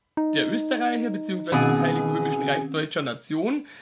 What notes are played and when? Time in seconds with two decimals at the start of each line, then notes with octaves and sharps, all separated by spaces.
0.17 D#4
1.52 B2 D#3 C4 C#4 G#4